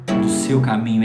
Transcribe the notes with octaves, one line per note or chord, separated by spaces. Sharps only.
C#3 G3 A#3 C#4 E4